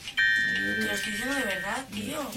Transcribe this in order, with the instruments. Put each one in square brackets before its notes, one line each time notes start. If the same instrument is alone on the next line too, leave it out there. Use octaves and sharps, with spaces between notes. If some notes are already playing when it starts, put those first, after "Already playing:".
[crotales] G6 A6 A#6 D7 G7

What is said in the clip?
Te lo estoy diciendo de verdad, tío.